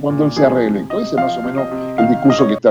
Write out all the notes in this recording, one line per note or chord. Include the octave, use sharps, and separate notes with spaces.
A#2
F3 G#4
C3
C3 D#5
F3 F5
C3
D#5
C3
D#3 F5
C3 D#5
C#5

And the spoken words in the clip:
cuando él sea reelecto. Ese es más o menos el discurso que está